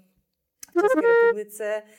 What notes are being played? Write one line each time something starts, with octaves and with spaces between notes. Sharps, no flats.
F4
G#4
C5
D#4
A#4